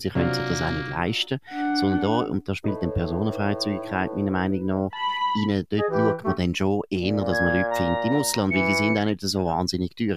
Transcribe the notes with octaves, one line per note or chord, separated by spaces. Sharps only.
C3 F#3 A#3 D4 F4
D4 F#5
A2 D#4 B4
A5 B5
G#4 D#5
E3 G4
A3 G4
A#2
G#6
A#5
E3 C#7